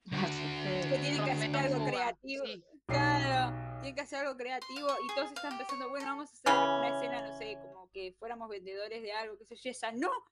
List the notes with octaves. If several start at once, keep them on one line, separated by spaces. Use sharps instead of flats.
D3 F#4
B1 B2 D#4 G4 C#5 C7
C6
F5
C#6
G#4
F5
G4
C#5
A4
C#3 E3 C#4